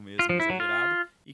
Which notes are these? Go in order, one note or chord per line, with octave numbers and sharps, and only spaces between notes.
F4
F3
E4
F#3
F4